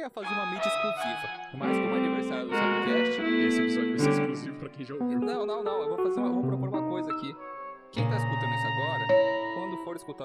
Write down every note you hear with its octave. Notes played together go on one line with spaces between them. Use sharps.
G#5 D#6
E5 D#6
F#5 G#5
G3 A3 C4
C4
G#3 F#4 A#4
A#3 B4
A3 B3 E4
D3 G3 C#4
B3
G#4
A4
F#4
B3
C3
D#4
E6
C#5
A#2 C#3 A#5
E4 C#5